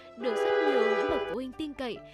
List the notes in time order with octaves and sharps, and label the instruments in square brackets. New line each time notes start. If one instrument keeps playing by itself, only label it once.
[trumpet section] E4 G4 B4 [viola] G#4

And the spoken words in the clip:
được rất nhiều những bậc phụ huynh tin cậy